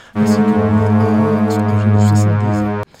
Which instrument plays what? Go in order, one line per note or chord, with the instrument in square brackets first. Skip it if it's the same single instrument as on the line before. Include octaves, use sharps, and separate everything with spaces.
[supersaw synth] G#2 [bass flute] A3